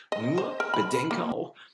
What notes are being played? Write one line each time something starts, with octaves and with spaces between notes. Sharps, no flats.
D#5
C5
A#4
B5
A#3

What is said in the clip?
Nur bedenke auch,